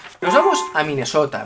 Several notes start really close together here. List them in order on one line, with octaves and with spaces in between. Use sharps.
F#4 A5 C6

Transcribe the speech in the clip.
Nos vamos a Minnesota.